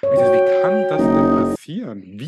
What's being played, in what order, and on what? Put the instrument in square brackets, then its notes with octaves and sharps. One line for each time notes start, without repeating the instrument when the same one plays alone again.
[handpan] C#5
[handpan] F#4 C#5 [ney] G5
[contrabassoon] F#1 [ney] D#4